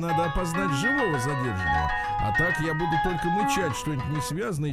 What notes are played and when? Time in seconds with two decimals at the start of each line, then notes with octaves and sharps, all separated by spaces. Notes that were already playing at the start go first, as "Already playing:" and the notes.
0.09 G#4 C#5
0.23 G#4
0.39 B3
0.54 C#4
0.68 C#4
0.83 F#4
0.98 B3 F#5
1.13 F#4 F#5
1.28 B3 C#5
1.44 C#4 F#5
1.59 F#4
1.66 G#5
1.74 F#4 B5
1.89 B3 G#5
2.04 G#4
2.19 B3
2.35 F#4
2.50 D#4
2.64 D#4
2.79 G#4 B5
2.92 G#4 G#5
3.05 G#4 F#5
3.18 G#5
3.24 G#4
3.39 C#4
3.55 C#4
3.70 B3 B5
3.85 B3
3.99 B3
4.15 B3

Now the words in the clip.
надо опознать живого задержанного. А так я буду только мычать что-нибудь не связанное